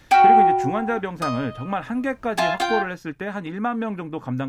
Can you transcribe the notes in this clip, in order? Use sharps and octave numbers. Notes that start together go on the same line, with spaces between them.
F#4 G5 B5 F6
D#5
F4 E5 G#5 A5
F4 G5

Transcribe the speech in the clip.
그리고 이제 중환자 병상을 정말 한 개까지 확보를 했을 때 한 1만 명 정도 감당